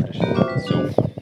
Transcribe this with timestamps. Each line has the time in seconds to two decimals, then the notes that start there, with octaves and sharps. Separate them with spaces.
0.22 A#3 B3 F#4 G4 A#4
0.35 F4 F#4 C5 E5 C#6 D6
0.48 G3 B4
0.67 D4 F#4 G#4 C5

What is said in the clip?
it a shot. So